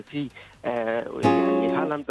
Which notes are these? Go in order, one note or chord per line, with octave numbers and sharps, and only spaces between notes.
F#3 C#4 F4 G#4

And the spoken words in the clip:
في آه يعني هالاند